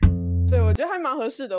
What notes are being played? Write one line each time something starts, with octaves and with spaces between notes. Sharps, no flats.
F2